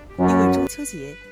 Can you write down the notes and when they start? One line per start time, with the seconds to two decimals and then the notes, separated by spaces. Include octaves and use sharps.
0.18 F#2